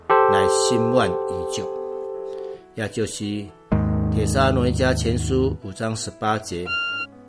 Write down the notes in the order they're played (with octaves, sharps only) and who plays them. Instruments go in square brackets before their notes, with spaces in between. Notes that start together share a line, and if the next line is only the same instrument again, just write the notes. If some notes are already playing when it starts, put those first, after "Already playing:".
[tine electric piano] G4 A4 C5
[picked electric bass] D#2 G#2 D#3 G#3
[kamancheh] F6